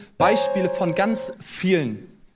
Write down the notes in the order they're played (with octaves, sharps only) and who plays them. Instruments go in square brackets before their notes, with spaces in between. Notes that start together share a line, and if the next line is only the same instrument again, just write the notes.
[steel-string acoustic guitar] C5 C#5 G#5 A#5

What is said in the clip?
Beispiele von ganz vielen,